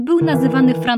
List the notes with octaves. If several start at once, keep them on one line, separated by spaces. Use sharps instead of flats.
D#3
E3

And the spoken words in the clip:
był nazywany francuskim